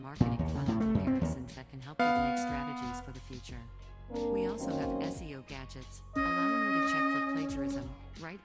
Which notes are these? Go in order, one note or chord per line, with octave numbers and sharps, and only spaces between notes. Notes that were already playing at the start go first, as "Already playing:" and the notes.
A#2
D#2
C#3
A2
A3
F#2
C4
D#2
B3 F5
A#3 C4 D4 A#4
D#3 F#3 A#3 C4 C#4
C#4 D#5